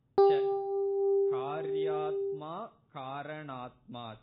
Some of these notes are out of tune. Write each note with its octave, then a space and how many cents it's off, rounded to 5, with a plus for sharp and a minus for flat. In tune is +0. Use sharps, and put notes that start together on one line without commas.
G4 +15